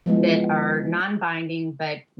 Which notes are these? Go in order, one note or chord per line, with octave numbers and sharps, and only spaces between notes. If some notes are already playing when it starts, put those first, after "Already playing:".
F3 G#3 B3 E4